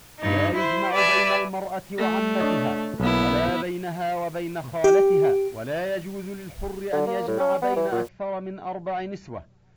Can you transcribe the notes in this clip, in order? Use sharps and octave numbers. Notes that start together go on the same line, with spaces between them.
G2 D#4
E4 C5
B4 D5 E5 G#5
A3
D4 C#5 D#5
B1 A#3 B3 E4
G4
D3
A#3
A2
C#4
B3
E3
A#2